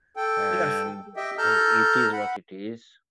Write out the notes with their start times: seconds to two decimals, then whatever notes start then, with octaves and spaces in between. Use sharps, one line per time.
0.16 A4 G5
1.16 G4 D#5 E5 G5
1.38 A4 A5 A#5 F6 G6
2.13 F#5 B5